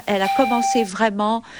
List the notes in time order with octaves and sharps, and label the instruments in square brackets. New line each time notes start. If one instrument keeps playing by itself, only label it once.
[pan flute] G5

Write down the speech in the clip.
a, commencé vraiment